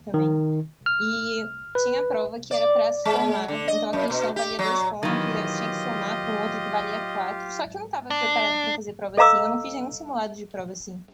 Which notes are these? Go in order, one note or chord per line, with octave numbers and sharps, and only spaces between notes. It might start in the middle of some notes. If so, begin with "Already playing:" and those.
D#3
F6
B4
D5
G#3
D3
D#5
F#2
B2
G4
F#3
D#3 E3 F#3 F4 G4 D#5
D4
A4 D#5 F5 A#5 D6 E6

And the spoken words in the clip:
também. E tinha prova que era para somar, então a questão valia dois pontos, aí você tinha que somar com outra que valia quatro. Só que eu não estava preparada para fazer prova assim, eu não fiz nenhum simulado de prova assim.